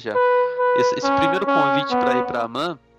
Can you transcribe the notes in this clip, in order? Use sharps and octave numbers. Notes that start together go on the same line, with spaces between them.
B4
B4
C#4
C#4
B3